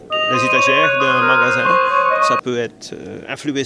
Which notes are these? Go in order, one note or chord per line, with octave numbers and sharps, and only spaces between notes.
D#5 F7
C5 D#7
D#7
C#5
G#6
C#5
F#6
C5 D#6
A#4
A#4
C5
C5 C#6
C#5
C#5
D#5
C#6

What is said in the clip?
étagères d'un magasin, ça peut être euh,